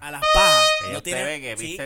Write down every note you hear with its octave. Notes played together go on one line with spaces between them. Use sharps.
D#5